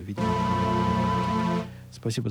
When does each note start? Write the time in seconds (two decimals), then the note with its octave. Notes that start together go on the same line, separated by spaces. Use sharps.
0.17 B1 F#2 F3 A3 B5